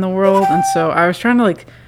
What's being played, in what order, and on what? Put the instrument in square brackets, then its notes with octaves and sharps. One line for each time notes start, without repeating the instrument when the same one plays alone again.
[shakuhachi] C#5
B5
G5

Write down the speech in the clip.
the world. And so I was trying to like